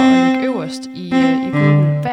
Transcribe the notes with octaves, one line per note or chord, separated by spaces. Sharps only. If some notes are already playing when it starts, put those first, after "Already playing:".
Already playing: C4
C4
D3